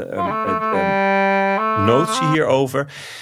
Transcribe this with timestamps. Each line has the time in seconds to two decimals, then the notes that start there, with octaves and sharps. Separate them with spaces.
0.18 F4
0.27 G3
0.31 A3
0.46 A3
0.60 A3
0.74 G3
1.58 A3
2.06 A3
2.15 C4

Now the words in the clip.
uh, um, notie hierover.